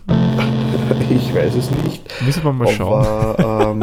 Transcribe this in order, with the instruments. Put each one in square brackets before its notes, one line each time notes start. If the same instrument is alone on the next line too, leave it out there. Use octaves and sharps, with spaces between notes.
[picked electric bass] D#1 C3 A3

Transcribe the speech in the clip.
Hm? ich weiß es nicht. Müssen wir mal Aber, schauen.